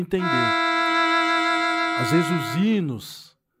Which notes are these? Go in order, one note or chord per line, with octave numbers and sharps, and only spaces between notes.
E4 F5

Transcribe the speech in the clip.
entender. Às vezes os hinos,